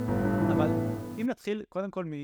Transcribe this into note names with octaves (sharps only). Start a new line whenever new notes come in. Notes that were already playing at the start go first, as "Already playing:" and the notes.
Already playing: A2 B3
G1
G2
E3
B3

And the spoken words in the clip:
אבל אם נתחיל קודם כל